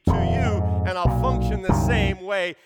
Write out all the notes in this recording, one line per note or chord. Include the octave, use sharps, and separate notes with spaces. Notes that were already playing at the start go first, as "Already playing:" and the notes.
D#1 F2
F2 G#2
B1 A#2
C2 F#2 A#2 D#3